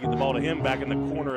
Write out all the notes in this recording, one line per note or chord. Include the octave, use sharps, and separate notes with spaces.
D#2 F#4
C#3
C#2
C#3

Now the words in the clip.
get the ball to him back in the corner